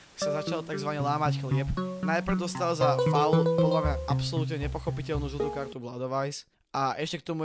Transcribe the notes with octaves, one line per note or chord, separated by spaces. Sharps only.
G3 D5
E3
G3
C3
C#3
C#3
F#3 C#5
F#3
F#3
C3
C3 C5
B4
D#3
A4
E3 B4
B4
E3 C5
C5
D2
C3
C3
C2
C3
C2
A#3 G#4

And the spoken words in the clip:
sa začal tzv. lámať chlieb. Najprv dostal za faul podľa mňa absolútne nepochopiteľnú žltú kartu Vladovajs a ešte k tomu